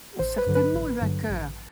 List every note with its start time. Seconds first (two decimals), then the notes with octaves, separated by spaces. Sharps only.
0.19 A1 C5
0.38 B4
0.47 G2 D3 F#3
0.55 B4
0.74 A1
1.02 G2 D3 F#3
1.30 A1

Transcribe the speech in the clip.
ont certainement eu à cœur